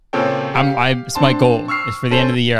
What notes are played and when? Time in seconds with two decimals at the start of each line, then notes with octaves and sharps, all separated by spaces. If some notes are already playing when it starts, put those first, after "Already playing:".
0.13 A#2 C#3 C4 A4 C#5 G5
0.54 G4 F5
1.15 C4 D4 A5 C6
1.68 C#6 E6 F6 C7
2.11 C#4 A4 C5